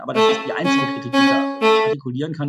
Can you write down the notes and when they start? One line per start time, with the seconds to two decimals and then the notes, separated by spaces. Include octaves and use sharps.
0.15 A3
0.64 C#4
1.13 C#4
1.61 A3